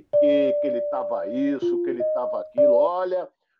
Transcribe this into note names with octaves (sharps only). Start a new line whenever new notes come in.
D5
F4
D#5
D5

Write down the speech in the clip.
o quê, que ele estava isso, que ele estava aquilo. Olha,